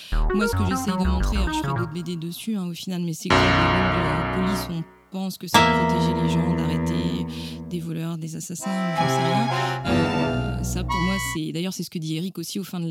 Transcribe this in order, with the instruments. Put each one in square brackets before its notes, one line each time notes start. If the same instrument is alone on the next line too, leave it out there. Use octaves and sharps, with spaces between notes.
[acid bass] D#1
F#4
A#4
F#2
C4
F#3
C#2
G1
A#1
D#4
C#3
A#2
[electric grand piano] B1 F#2
[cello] E2 [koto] A#3 E5
[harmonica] C4 E4
[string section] C3 G#5
[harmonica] F#3 C4 F4
[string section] G1 E2 A5 [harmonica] F5
[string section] B1
[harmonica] B5 C#6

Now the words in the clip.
moi, ce que j'essaye de montrer, alors je ferai d'autres BD dessus, hein, au final, mais c'est que le rôle de la police, on pense que c'est de protéger les gens, d'arrêter des voleurs, des assassins ou j'en sais rien. Euh, ça, pour moi, c'est d'ailleurs c'est ce que dit Eric aussi au fin de